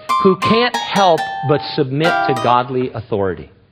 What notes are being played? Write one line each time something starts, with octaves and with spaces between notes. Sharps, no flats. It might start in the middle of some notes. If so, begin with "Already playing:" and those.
Already playing: D#5
C6 D6
C6 D6
G#5 A#5
G#5 A#5
G5 A5
E4 G4 A#4 D#5 F5 G5
D#5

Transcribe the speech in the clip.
who can't help but submit to godly authority.